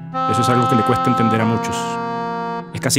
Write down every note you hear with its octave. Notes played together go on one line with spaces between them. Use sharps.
C4
A#3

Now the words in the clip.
eso es algo que le cuesta entender a muchos. Es casi